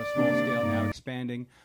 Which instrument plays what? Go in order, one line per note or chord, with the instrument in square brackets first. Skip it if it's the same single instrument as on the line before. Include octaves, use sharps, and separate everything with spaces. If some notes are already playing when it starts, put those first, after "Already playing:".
Already playing: [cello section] D5
C3 D#3 A#3 D4
G2 A#3 D#4